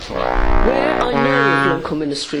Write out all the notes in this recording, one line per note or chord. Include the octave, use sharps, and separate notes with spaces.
B1
C#3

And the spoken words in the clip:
from her. Where I know of local ministry